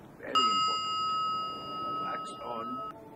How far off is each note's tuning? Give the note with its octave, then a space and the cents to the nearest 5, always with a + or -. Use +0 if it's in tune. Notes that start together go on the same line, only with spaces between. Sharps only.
E6 -45